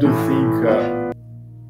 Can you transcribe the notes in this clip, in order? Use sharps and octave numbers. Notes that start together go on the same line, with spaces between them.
A2 E3 A3
B3 F4 B4 D5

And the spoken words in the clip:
do you think uh,